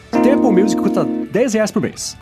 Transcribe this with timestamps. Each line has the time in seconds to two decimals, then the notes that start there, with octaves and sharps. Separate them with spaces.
0.13 A#3 C4 D#4 F4